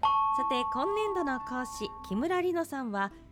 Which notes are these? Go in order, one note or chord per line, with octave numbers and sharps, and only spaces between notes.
A5 C#6